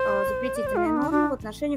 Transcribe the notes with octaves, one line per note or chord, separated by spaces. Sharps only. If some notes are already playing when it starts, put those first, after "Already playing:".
Already playing: C5
D5
C5
F4
D#4
D4
D4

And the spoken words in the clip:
э, запретительные нормы в отношении